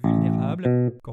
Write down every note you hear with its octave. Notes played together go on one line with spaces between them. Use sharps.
A1
B2